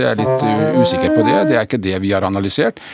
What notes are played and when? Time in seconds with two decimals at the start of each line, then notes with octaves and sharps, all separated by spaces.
0.18 D3
0.23 C3
0.40 D3
0.56 D#3
0.72 F3
0.89 C4
1.06 D#4
1.22 D4
1.39 D#4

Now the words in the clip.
Jeg er litt usikker på det. Det er ikke det vi har analysert.